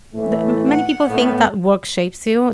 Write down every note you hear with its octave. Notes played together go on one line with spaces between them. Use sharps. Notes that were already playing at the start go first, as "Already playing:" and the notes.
A2 E3 A3
F#5
A2 B3